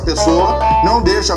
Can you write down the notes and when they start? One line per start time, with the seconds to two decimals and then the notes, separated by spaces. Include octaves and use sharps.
0.17 G#3
0.28 C#5
0.39 A4
0.50 D5
0.61 A3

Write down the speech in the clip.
pessoa não deixa a